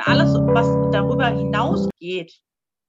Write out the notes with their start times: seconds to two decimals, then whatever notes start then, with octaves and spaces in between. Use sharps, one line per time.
0.07 E2 C#3 F3 G#3 C#4 D5
0.48 B4
1.71 E3 G3 C4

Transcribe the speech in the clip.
alles, was darüber hinausgeht,